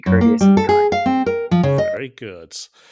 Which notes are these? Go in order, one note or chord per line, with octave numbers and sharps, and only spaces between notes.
F#2
A#3
G3
A4
G#4
F5
C4
A#4
F3
C#3
D#5